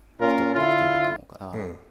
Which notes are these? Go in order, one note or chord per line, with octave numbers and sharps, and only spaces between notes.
A#2 C#4 F4 A#4
D3 E4 F4